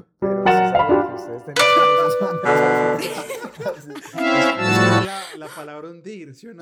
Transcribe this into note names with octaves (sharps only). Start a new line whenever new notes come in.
G3
F#3 A#4 F#5 A6 E7
F5 B5
D4 F4 G4
B4 D5
B2 D3
C4 C#4 E4 E5 F5
A2 F3 G3 F#4 A5 E6